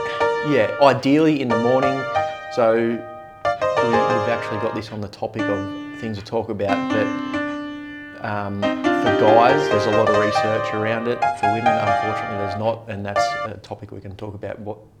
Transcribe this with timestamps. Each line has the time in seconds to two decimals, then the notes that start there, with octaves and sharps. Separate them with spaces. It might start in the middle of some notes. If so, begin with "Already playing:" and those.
Already playing: A#4 D5
0.20 A#4 D5
1.50 A#4 D5
1.82 D5 F5
2.15 D#5 G5
3.45 D5 F5
3.61 C5 D#5
3.77 A#4 D5
3.93 G#4 C5
4.10 G#4 C5
5.39 D4
6.69 C4
6.90 D4
7.33 D4
8.63 C4 D#4
8.84 D4 F4
9.06 D#4 G4
9.27 F4 G#4
9.49 G4 A#4
9.71 C5 D#5
9.92 C5 D#5
10.07 D5
10.14 C5 D#5
10.35 D#5 G5
11.22 F5 G#5
11.43 F5 G#5
11.66 D#5 G5
11.87 D5 F5
13.16 D5 F5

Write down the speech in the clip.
yeah, ideally in the morning. So, we, we've actually got this on the topic of things to talk about, but um, for guys, there's a lot of research around it. For women, unfortunately, there's not, and that's a topic we can talk about what